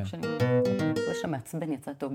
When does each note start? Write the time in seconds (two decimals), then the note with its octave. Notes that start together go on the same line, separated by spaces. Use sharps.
0.23 A#3
0.40 B2
0.65 G3
0.79 D#3
0.96 A#4